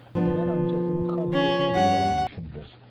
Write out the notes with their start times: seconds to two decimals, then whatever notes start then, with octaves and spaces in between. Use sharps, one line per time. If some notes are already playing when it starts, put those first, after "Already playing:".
0.15 F3 B3 D4
1.33 C#4
1.75 G2 G4 F#5